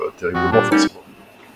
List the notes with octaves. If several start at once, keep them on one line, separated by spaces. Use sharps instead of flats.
F2 F#4
A#2 G3 D4
G3 A3 A#3 C#4 D#4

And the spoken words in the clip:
terriblement forcément.